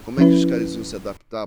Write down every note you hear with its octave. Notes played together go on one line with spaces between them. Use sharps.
F3 C#4 E4 B4